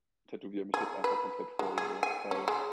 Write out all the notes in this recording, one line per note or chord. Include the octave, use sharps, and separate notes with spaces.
G#4
B4
G#3
G#4
G#5
C#4
G#3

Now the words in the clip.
tätowiere mich jetzt einfach komplett voll so? Weil,